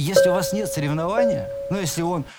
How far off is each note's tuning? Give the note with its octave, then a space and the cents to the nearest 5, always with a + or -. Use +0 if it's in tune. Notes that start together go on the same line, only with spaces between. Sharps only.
C#5 -30
C#5 +5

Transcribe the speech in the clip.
если у вас нет соревнования, ну, если он,